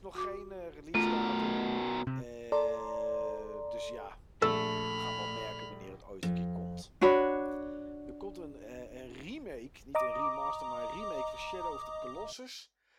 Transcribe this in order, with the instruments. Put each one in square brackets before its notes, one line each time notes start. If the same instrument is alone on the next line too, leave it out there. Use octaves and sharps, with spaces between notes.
[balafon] F#4 D6
[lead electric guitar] B2 A#4 [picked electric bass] A3 [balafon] F4
[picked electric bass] C3
[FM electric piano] A4 D5 A#5 C6
[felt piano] A#1 [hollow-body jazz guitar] A3 [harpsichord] A4 [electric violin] B5 F6
[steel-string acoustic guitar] F2
[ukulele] D4 F#4 C#5 B5
[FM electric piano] D#5 A#5 D6 D#6